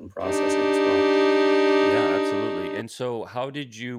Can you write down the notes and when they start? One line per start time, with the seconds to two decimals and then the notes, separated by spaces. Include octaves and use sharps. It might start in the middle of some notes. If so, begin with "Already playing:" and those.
0.24 D4 D#4 G4